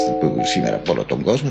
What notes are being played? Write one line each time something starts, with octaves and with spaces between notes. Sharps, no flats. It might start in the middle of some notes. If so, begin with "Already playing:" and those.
Already playing: D#4 A4 C5 F#5
F#5